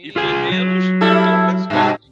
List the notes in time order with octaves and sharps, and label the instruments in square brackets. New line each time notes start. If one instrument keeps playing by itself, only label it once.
[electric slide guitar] F4 G#4 G#5
F#3
[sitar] G3 E4 A4
G2 B2